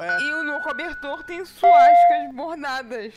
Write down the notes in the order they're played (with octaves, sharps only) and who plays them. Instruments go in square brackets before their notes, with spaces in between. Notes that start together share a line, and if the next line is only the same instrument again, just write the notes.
[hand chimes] F#6
F5